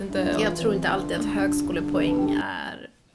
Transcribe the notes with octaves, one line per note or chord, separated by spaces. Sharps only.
G2 E4
F4
E3 E4
F4
E3 C4 E4
D3 D4 F4
D3
G2
G2
D3
B4
D3 A4
G4